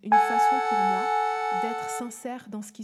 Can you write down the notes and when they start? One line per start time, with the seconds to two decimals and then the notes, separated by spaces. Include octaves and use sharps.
0.12 A4 F#5 G#5